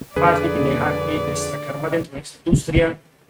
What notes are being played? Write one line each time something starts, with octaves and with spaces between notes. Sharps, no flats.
F2 D3 D4 G#4 B4 D5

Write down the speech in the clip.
fácil y lejano y destacar más dentro de esta industria